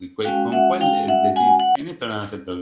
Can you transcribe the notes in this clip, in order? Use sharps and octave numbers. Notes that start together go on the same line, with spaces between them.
G#3 C#4 F#4 F5 G5
E5 F#5
F5 G5
E5 F#5
F#5 G#5
F#5